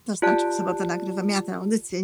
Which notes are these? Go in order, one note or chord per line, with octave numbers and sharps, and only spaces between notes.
F4 G4 D5 A5 F#6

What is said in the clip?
to znaczy w sobotę nagrywam ja tę audycję.